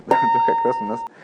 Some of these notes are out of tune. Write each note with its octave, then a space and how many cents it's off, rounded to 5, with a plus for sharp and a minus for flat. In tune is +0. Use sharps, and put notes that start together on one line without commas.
A#5 -20